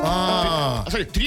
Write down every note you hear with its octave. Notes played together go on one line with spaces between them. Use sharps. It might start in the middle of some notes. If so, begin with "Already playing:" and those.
Already playing: D4 F4
A3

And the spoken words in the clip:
А, А, смотри, 3...